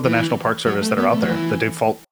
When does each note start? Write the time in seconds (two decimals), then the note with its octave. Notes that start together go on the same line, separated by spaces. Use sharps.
0.04 E3
0.67 F#3
0.82 A3
0.98 B3
1.14 A3
1.23 F#3
1.30 E3